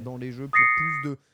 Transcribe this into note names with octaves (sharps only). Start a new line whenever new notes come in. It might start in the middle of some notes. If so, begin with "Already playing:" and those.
D#6 A6 A#6 C7 C#7